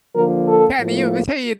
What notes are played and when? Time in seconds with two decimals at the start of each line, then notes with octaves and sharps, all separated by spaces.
0.14 D3 F3 A#3 A#4
0.46 A4
0.79 A2 F3 A#3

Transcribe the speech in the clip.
แค่นี้มันไม่ใช่